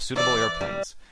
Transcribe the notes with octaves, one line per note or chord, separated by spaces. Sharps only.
E3 D5
G3